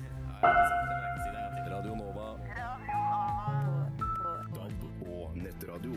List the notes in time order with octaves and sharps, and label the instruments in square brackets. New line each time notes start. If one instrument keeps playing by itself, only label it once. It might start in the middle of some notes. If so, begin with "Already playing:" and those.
[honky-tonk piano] F5 E6 F#6
[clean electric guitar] G#5
C#3
[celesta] E6